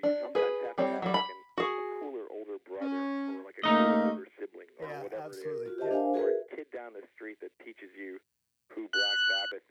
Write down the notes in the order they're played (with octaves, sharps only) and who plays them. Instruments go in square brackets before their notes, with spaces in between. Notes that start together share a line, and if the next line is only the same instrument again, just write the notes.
[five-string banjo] D4
G#4 B4
G3 C4 C#5
F#3 G3
B5
F#4 G#4
[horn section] C#4
[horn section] C#3 A3 [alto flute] A#3 [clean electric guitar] D#4 D#5
[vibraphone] A#4
F4 F#4
G4 C5 D#5 E5 A5
D4 A#4 C5 F5 G#5
F#4 G#4 A#4 B4 E5
[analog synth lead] F#6